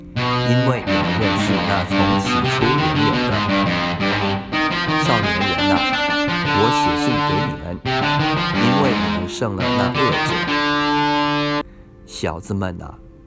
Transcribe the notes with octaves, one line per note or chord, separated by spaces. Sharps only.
B2
G2
F2
G2
G#2
G2
F2
G2
B2
C3
D3
D#3
D3
B2
G#2
G2
F2
G2
G#2
G2
D#3
F3
D#3
F3
G#3
C4
D4
C4
D4
D4
F3
D3
C3
D3
D#3
F3
G2
G2
G#2
B2
D3
D#3
F3
D3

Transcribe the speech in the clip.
因为你们认识那从起初原有的。少年人呐，我写信给你们，因为你们胜了那恶者。小子们呐，